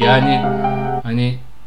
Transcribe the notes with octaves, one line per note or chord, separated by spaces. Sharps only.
G#3 A#5
F#5
C3 F5
G5
G#3 F#5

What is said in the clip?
Yani hani